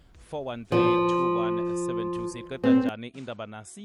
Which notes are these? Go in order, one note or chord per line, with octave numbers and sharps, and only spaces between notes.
F3
C4